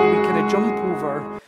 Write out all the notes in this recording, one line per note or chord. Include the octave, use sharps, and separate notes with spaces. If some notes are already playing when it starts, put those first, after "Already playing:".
Already playing: G#1 F#2 G#3 F#4 G#4
G#3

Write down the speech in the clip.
that we kind of jump over